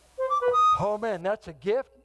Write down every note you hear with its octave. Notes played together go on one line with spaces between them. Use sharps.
C5
D6
B4
D#6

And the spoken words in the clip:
Oh man, that's a gift.